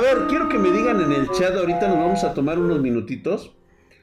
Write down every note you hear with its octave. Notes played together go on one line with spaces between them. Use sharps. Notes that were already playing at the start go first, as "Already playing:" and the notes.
D4 E4 D#5 D#6
F#4 C#5 B5 D6
C#5
B4 F5 G#5
A4 A#4 F6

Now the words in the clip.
ver, quiero que me digan en el chat, ahorita nos vamos a tomar unos minutitos.